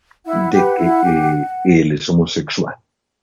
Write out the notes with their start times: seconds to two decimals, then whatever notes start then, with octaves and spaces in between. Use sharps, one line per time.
0.25 E4 F#5
0.52 G4 B4
0.78 E4
1.04 G4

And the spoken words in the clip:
de que eh, él es homosexual.